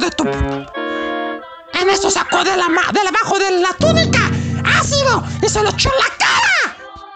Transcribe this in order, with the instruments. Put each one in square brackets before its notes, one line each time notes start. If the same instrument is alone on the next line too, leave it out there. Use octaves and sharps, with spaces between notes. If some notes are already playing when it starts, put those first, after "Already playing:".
[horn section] C#3
A#3 D#4 F4 C#5
[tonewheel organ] G4
F6
[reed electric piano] F#2 B2 D3 A#3